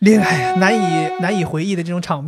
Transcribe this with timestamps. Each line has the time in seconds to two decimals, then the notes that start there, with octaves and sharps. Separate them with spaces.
0.18 F#4 F#5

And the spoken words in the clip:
令哎呀难以难以回忆的这种场面？